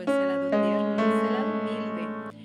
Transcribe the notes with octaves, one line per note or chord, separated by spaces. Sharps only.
C#4
G#3
A3